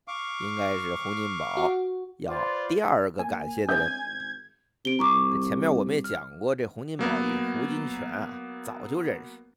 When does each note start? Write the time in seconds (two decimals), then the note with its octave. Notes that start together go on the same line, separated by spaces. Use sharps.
0.08 F5 C#6 D6
1.57 F#4
2.28 F4 B4 C5 D5
3.19 A#3 G#5
3.69 C4 G6 G#6
4.06 G#1
4.85 C3 D7 G7
4.99 C2 A#5 C#6 D6
6.04 F6
6.99 F#3 A#3 B3